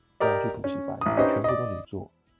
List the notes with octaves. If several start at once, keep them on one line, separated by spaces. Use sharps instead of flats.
G4 A#4 D5 D#5
C#4
A1 D#6
C#4 D#4 G4 B4 C5 D#5
D5 D#5